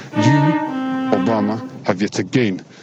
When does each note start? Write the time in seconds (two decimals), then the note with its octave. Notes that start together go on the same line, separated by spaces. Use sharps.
0.13 D4 D#4
0.66 C4